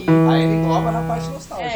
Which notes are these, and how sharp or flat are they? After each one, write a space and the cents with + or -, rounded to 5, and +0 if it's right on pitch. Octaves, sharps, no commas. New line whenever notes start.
E3 -25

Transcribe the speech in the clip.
E- Aí ele engloba na parte nostálgica.